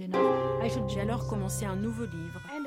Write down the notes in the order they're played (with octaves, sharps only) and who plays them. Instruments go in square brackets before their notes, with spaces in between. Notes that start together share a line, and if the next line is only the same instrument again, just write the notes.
[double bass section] G1 C2 [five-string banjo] C4 G#4 [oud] G4 [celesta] C6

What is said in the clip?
J'ai alors commencé un nouveau livre,